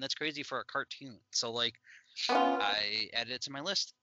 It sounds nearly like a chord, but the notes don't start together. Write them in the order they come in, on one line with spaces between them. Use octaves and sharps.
B3 C#4 F4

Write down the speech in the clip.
That's crazy for a cartoon. So like, I added it to my list.